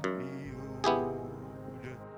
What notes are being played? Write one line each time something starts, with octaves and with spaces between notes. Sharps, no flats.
F#2
B3 E4 G4 G#4